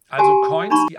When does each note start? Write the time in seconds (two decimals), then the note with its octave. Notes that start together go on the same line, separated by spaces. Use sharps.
0.18 F#4 G4 G#5 A5
0.70 D4 D#4 A#5 B5 C#6